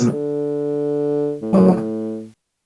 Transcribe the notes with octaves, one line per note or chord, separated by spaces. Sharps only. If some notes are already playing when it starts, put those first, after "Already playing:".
D3
A2